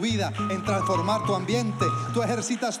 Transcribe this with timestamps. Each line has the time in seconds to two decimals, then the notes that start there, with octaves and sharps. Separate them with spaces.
0.10 G#2
0.38 G#3 D#6
0.67 A2 D6
0.81 C#6
0.95 A2 B5
1.09 C6
1.24 C3 C#6
1.52 C3
1.81 A#2 D#6
2.09 A#2